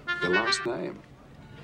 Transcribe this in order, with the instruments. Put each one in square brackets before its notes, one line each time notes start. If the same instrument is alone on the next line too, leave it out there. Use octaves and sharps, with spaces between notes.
[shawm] F4
F4
F#4
G4